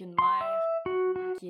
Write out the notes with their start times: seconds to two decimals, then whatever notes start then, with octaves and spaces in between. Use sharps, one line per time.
0.19 C6
0.41 E5
0.86 F#4
1.16 F#4